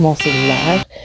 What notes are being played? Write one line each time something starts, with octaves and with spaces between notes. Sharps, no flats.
C2 G4